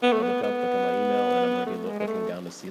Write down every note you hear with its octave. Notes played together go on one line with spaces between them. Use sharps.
B3
A3
B3
B3
A3
G#3
G#3
A3